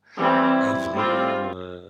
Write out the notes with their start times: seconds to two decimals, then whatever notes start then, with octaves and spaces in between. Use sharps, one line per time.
0.17 E3 G3 C4 E4
0.93 G3 C4 F4